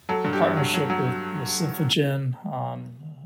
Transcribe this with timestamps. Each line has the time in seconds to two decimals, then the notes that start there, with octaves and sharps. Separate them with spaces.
0.09 F#3 A4
0.24 G2
0.33 G4
0.42 G2
0.57 F#3
0.74 F#3
0.90 F#3